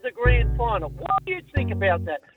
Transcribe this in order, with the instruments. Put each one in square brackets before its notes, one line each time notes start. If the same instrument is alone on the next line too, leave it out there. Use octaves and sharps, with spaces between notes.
[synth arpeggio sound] A1 [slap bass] B2 D3
[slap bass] F#2 A#3